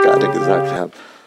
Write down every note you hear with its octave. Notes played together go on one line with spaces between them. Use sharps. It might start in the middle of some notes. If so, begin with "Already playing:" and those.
Already playing: G4
C#3
C#3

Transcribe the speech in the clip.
gerade gesagt haben,